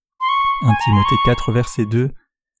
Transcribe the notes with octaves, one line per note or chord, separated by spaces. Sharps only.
C6
C#6
G#5
A#5
C6
C#6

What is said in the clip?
1 Timothée 4, verset 2.